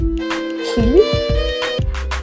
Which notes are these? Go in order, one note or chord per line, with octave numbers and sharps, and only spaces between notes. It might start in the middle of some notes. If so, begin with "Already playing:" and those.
Already playing: E4
C5
A#4 C5
D5
B4 D#5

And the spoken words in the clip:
Fühl ich.